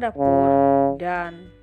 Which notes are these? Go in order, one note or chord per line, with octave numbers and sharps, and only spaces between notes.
C#3